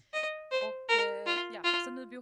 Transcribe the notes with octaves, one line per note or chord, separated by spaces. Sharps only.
D#5
C5
A#4
F4
F4